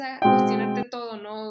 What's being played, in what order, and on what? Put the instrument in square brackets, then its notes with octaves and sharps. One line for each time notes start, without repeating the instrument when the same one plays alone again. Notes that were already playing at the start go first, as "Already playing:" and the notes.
[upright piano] B2 G#3 C4 G5